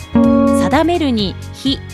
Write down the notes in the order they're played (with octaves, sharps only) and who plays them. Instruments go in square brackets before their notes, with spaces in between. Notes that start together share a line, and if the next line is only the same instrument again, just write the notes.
[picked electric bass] A#3 [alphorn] C#4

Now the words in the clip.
定めるに「火」